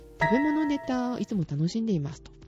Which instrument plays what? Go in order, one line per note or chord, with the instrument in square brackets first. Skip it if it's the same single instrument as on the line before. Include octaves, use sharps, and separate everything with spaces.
[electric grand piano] E5 A#5 G#6 A#6 B6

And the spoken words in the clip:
食べ物ネタ、いつも楽しんでいますと。